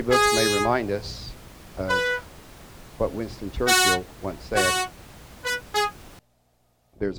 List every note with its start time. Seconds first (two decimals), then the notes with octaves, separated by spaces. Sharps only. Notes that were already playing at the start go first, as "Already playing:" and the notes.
0.12 G#4
1.89 B4
3.67 F#4
4.56 F#4
5.45 B4
5.75 G#4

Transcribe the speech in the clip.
books may remind us of what Winston Churchill once said there's